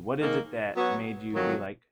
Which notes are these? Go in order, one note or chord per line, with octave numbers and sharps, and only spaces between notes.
G#2 D#3 A#3
F#3 B3 F#4 C#5
F2 D#3 F#3